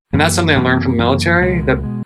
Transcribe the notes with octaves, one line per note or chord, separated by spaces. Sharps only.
F#2 E3 A#3
F#2 E3 A#3
F#2 E3 A#3
C#2 B2 G#3
B2 G#3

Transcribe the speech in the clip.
And that's something I learned from the military that